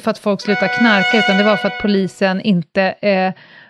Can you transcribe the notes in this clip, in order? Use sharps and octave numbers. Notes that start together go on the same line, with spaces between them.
B4 F#5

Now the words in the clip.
för att folk slutade knarka utan det var för att polisen inte eh,